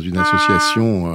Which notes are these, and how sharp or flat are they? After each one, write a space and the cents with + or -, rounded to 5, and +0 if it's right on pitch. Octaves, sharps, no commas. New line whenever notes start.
D4 +40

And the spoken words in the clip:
une association